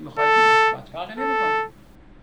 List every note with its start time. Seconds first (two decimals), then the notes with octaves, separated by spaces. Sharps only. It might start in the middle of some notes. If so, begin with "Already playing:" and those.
0.19 A4
1.19 A4